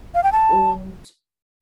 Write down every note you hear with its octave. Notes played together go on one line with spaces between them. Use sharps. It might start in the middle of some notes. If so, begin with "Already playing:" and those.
F5
G5
A5